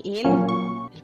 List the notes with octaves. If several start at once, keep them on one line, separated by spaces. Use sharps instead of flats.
A#2 F#3 A#3 C#4 C#6
C#6